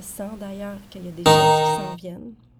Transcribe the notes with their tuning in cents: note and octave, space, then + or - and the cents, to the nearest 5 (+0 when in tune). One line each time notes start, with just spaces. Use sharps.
D#3 +0 D#4 -10